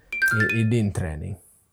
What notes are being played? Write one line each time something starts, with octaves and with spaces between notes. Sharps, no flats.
D7
G6
F6
A6
D#7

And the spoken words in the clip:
i, i din träning?